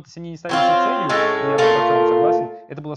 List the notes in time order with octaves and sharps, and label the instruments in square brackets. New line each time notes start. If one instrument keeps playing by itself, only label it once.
[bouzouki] F#3 C4 F4
A2 G#3 C#4 A4
A#2 A3 F4 A#4